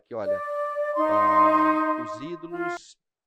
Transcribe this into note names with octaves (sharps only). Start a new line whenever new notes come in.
D5
D#4 C6
F4